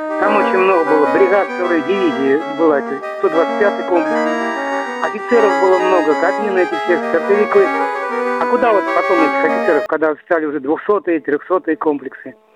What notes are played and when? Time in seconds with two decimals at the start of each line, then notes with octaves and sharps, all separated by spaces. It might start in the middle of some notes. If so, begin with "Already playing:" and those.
Already playing: D#4
0.09 G4
0.25 C#4 B4
0.40 A#3
0.55 G4
0.71 G4
0.86 C#4 B4
1.02 C#4 D#5
1.17 B3 C#5
1.32 G4
1.48 B3 G5
1.63 G4 E5
1.79 B3
1.94 G4
2.10 A#3
2.25 G#4
2.40 C#4 E5
2.56 C#4
2.71 A#3
2.86 G4
3.02 G4 D#5
3.17 G4 D#5
3.33 C#4 E5
3.48 A#3
3.63 C#4
3.78 C#4
3.94 D#4 G5
4.04 G#5
4.10 A#3 B5
4.25 E4 A#5
4.40 G4
4.56 C#4
4.71 G4
4.86 B3
5.02 G4
5.17 G4
5.28 C#4 B5
5.38 A#5
5.48 G#4 B5
5.63 G#4
5.72 B5
5.79 D#4 A#5
5.94 G#4
6.10 C#4 B5
6.25 G#4
6.40 A#3
6.56 G#4 G5
6.71 G#4 E5
6.87 A#3
7.02 G4 D#5
7.18 A#3 B4
7.33 G4 C#5
7.48 G4 D#5
7.63 C#4 C#5
7.74 A#4
7.79 G#4 B4
7.94 G4 C#5
8.02 B4
8.10 B3 A#4
8.18 B4
8.25 G4
8.41 B3
8.56 E4
8.72 E4
8.87 G4 C#5
9.03 G4
9.17 C#4
9.33 C#4
9.48 A#3 D#5
9.63 G#4